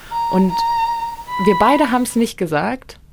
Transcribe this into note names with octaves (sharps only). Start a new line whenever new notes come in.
A#5
A#5
B5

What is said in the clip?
Und wir beide haben es nicht gesagt.